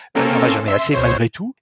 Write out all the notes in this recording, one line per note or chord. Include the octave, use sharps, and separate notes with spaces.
A#3 C4 C#4 A4 A#4
E5 C6 E6
C#2 B2 C5 C#5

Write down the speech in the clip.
euh, il y en a jamais assez malgré tout.